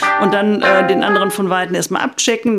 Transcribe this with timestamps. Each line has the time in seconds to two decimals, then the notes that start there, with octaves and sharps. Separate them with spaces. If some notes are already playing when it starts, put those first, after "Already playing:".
0.02 D4 G4
0.63 C4 F4
1.07 G#4